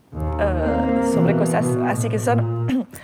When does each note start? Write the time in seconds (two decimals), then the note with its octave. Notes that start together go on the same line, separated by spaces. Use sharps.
0.13 D#2
0.62 A#3 C4
1.10 B2 E3
1.55 B2
1.91 A2
2.27 A#2